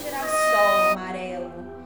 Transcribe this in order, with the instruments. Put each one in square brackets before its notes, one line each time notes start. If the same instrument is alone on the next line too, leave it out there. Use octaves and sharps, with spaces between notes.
[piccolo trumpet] D#5